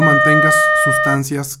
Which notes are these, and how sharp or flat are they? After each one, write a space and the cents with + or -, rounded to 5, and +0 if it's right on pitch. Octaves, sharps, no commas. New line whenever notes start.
D#5 -30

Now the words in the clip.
mantengas sustancias